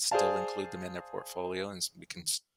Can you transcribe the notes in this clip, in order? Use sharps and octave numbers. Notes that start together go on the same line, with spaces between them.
G#4 C5 D5 F5 A5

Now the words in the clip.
still include them in their portfolio, and we can